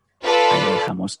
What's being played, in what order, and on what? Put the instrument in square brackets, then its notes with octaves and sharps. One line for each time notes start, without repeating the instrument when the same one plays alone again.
[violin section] F4 A4 B4 D5